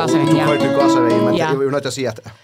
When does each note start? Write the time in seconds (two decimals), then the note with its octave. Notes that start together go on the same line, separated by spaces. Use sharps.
0.08 E4
0.27 C#5
0.47 F5
0.60 C#4
0.80 E4
1.10 G#3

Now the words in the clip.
du kort du gasar dig men jag vill inte säga att